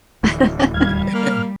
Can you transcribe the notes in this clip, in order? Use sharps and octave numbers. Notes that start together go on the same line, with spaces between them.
D1 D2 E3
D#2 G3 F5 G#6
A#3 F6